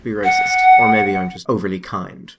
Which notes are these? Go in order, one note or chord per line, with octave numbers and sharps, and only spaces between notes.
F#5